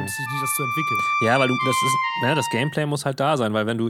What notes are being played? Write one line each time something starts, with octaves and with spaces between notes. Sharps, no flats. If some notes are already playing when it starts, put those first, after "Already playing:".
Already playing: A5
D6
C6
A#5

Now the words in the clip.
lohnt es sich nicht, das zu entwickeln. Ja, weil du, das ist, ne, das Gameplay muss halt da sein, weil wenn du,